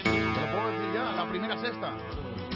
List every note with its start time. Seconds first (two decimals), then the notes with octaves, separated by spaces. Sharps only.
0.05 A2 C#7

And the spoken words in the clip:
Te lo puedo decir ya, la primera sexta.